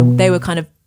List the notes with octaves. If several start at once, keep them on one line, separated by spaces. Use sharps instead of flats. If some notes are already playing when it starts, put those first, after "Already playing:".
Already playing: B2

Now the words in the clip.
A, they were kind of.